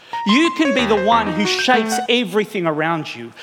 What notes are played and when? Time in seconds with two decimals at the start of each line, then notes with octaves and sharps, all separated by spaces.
0.13 A#5
0.29 C6
0.45 C6
0.65 C#5
0.79 D#2
0.97 C5
1.12 E2
1.26 D#4
1.45 F#4
1.59 G6
1.74 A3
1.92 F#5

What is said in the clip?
You can be the one who shapes everything around you.